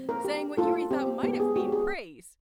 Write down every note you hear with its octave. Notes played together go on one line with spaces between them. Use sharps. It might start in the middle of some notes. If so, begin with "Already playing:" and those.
Already playing: C4
A#4
G4
F4 A4
C4 G4
B3 G4
G#4
F#4 G4
G#4